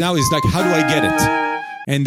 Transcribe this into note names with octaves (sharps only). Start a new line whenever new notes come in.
C6
D#4 F5 G5 G#5
A#4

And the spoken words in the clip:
now is like how do I get it, and